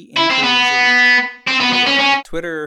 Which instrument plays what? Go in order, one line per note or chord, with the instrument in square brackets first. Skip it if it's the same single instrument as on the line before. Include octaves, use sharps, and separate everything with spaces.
[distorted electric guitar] E4
C4
B3
C4
B3
B3
C#4
C#4